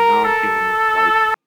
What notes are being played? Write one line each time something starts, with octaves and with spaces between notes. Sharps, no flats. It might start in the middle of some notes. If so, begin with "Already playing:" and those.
Already playing: A#4
A4